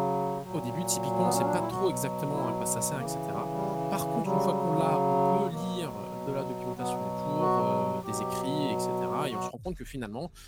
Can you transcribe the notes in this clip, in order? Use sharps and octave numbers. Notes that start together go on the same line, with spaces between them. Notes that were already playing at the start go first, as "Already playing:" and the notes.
Already playing: C#3 F#3
A#2 F#3
B3
C#4
D4
E4
B2 F#3 F#4
E4
C#3 E3 A#3
G3
G3
C#3 F#3 G3
B2 F#3 A#3
B2 F#3 B3
F#4
B2 F#3 G4
B2 F#3 F#4